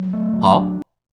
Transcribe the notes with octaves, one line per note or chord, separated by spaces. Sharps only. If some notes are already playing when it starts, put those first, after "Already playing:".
Already playing: F#3
A3
F#3
D4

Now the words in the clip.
好，